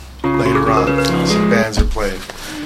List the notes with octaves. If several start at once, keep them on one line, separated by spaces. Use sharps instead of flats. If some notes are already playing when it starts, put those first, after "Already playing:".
C#3 F4
F4
C#3 F#4
G#4
C#3 G#4
A#4
C#3 B4
B4
F3
G#3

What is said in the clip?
later on. Oh. Some bands are playing,